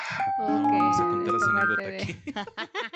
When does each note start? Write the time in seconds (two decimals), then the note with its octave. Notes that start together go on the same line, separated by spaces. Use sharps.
0.20 G5
0.48 D4
0.64 G#5
0.80 D#6
0.98 F4
1.29 D#6
1.42 F6
1.61 G6